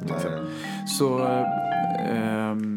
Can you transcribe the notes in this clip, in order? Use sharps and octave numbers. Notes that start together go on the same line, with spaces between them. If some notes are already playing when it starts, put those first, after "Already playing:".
Already playing: D#3
A#3 C#5
D#4
G3
C#4
C#4 F5
G5
F5
C#3 G5
F5
F5
F3 G5
G#3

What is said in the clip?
Liksom. Nej. Så, eh,